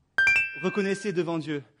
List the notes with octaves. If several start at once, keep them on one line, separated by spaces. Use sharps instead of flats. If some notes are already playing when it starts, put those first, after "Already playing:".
G6
D7
E7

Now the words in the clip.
reconnaissez devant Dieu